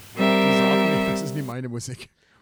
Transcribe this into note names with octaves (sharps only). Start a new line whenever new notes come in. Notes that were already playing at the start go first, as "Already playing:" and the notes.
G3 C4 G4 A#4 E5